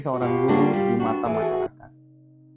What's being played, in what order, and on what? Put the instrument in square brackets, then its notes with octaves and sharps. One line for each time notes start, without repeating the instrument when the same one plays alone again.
[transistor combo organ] F#4
[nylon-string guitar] B2 [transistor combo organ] F4 G4
[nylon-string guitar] G3 A#3 D4 F#4
G3
B3 D4 F#4
[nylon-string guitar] E3 [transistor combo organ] G#4
[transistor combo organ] A4
F#4 G#4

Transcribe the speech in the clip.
seorang guru di mata masyarakat.